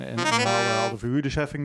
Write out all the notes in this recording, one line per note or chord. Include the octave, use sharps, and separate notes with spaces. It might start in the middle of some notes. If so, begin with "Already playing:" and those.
F3
D#4
A#3
B3
G3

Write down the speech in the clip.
en, en haal, de- haal de verhuurdersheffing